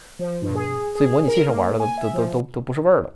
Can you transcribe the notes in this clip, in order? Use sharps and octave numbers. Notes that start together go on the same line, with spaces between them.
F3
G2
G#4
G#4
A#4
A#3
G#5
E5
F3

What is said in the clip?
嗯，所以模拟器上玩的都都都都都不是味儿了。